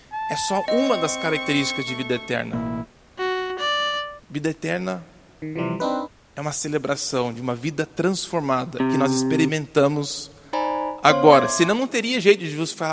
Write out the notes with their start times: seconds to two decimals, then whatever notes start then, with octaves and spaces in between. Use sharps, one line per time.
0.12 A5
0.68 C4 D#5 C#6
1.87 A3
2.53 A1 B2 A#3 E4
3.19 F#4
3.59 D5
5.42 D#3
5.56 C3 E3 F3 G3
5.80 C4 D4 D#4 B4
8.80 C3
10.53 D#4 C5 D5 G#5 A#5 B5
11.06 B3 C5 C#5 F5 C6
11.30 E5 C6 D6 G#6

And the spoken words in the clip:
é só uma das características de vida eterna. Vida eterna é uma celebração de uma vida transformada que nós experimentamos agora. Senão não teria jeito de Jesus